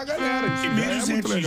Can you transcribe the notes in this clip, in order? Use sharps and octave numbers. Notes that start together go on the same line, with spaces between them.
C4